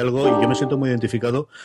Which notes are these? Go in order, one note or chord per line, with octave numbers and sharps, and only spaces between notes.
D4 D#4 G4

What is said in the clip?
algo, y yo me siento muy identificado,